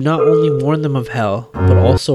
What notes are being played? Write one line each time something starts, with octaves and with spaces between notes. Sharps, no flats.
A4 B4
F#2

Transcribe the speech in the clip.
not only warn them of hell, but also